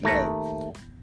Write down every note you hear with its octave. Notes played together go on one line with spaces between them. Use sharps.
D#2 A3 A#5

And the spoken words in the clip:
No.